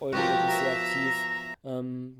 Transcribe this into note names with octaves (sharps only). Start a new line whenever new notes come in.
F3 B3 F#4 G4 A#4
E5 A#5